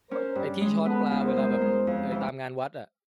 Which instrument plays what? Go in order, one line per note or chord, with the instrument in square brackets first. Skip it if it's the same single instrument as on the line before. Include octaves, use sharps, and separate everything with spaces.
[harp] C#4 [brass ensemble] A#4 C5
[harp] G2
G#3
[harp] B3 [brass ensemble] A4 B4
[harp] E2
[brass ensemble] A#4 C5
[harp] G#3
G#3
F2
E3